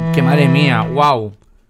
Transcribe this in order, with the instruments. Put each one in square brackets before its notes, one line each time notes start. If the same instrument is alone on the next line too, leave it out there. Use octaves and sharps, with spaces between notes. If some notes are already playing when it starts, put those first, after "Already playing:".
Already playing: [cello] E3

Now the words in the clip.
Que madre mía, wow.